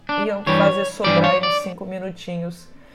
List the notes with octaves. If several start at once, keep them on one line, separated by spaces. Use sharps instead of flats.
D4
G2 E3 G3 C#5
G2 E3 G3 D5
C#5
D5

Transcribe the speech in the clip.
iam fazer sobrar uns cinco minutinhos